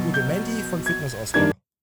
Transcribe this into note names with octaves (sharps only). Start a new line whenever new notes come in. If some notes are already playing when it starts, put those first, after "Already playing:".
Already playing: B2 F#3
G6
G#6
D#3 G3 A#3 D4 G#6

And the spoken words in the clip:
gute Mandy von Fitness Oscar.